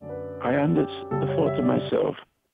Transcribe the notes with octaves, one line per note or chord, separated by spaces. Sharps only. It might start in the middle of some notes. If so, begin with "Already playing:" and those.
Already playing: F#2 D3 A3 D5
B4
A4
G4
F#2 C#3 G3 A4
C#5
E5
D5